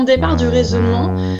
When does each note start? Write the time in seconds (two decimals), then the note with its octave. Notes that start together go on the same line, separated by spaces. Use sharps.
0.16 E2
0.69 F#2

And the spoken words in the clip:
de départ du raisonnement,